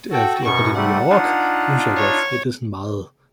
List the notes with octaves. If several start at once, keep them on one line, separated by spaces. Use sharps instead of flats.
F#4 A4 G5
F#2 B2 C#6
C3 G3 A3 F#5
D4 D#4 F4
C#5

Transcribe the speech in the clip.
og, fordi jeg går lide New York, det synes jeg er godt, fordi det er sådan meget,